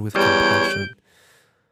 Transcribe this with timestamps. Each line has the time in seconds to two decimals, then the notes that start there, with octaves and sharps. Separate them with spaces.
0.16 E2 G3 C#5 G6 D7